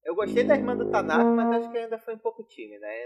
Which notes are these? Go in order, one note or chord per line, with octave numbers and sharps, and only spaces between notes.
G#1
A#3